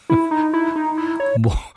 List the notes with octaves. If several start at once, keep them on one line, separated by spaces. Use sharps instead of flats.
E4
D#4
E4
D#4
E4
C#5